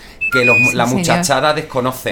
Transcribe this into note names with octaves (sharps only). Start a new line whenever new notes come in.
E7
F6
D#7